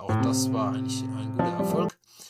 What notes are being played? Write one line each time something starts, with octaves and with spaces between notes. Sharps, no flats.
A2
C3
F3
G3
A3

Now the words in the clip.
Auch das war eigentlich ein guter Erfolg.